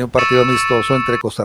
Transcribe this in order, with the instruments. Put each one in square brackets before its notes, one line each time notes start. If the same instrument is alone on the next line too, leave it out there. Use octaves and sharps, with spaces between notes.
[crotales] C#6 E6 A6 C#7 E7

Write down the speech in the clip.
un partido amistoso entre Costa